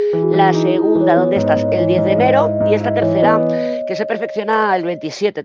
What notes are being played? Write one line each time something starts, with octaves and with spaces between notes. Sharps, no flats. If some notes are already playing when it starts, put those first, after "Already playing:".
Already playing: G#4
E3
F#4
E3
D#4 E4
E4
D#4
E4
E3
C#5
B3 C#5
G#2
D#5
G#2
C#5
E3 D#5
G#2
D#5
G#2
E4 D#5
G#2
E4
E3 C#5
D#5
B3